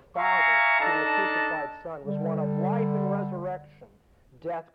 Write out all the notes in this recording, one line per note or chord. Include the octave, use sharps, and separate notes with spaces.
E5 F5 G#5 A#5 C#6
D4 D#4 A4 A5 A#5
D3 G3